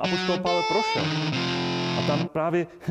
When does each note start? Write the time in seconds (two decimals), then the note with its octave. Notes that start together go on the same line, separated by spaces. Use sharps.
0.05 F#3
0.47 A4
0.98 D3 D#3
1.33 C3 F3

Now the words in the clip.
apoštol Pavel prošel. A tam právě